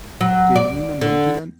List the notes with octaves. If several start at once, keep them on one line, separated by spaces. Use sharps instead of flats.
F#3
D5
D3